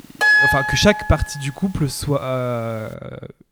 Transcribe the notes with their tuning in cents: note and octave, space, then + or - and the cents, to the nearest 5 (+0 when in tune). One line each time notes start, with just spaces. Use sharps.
G#5 +35